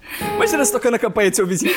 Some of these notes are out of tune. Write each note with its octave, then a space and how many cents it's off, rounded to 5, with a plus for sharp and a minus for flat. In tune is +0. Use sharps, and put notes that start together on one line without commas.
A3 +0 G#4 +0